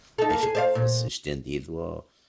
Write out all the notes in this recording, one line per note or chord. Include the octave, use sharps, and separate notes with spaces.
D#4 A4
A#3
G#4
C5 D5 F5
A#2